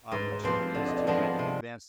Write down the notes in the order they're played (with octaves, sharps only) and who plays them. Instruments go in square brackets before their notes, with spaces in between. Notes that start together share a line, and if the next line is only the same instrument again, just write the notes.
[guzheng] G#2 [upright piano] B4
[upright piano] C5
[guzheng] F3 C4 G4 [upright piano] B4
[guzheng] D3 [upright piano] D5
[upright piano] D#5
D5
[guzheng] F3 G#3 B3 D4 [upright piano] C5
[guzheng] C3